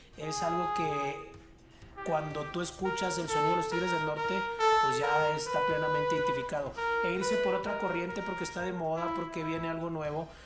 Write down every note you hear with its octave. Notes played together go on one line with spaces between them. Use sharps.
G#4
G4
A#4
A4
A#4
A#4
A4
A#4
B4
A#4
B4
A#4
A#4
E4
E4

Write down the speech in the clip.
es algo que cuando tú escuchas el sonido de los Tigres del Norte, pues ya está plenamente identificado. E irse por otra corriente porque está de moda, porque viene algo nuevo,